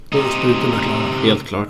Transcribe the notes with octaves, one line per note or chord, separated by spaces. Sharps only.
C3 D#4